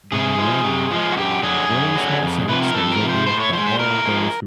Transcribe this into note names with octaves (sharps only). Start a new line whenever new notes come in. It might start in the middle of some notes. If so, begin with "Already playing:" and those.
C3 G#4
F3 G#3
C3
F3 G#3
F#4
F#2 G4
D3 F#3 G#4
F#2
D3 F#3
F2
C3 F3 B4
A#4
F2 A4
A#4
C3 F3
C5
A2 C5
C#5
F3 C5
G#3
C5
A2 A#4
F3 G#3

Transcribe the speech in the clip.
than the uranium in a very small sentence that was overlooked by all those who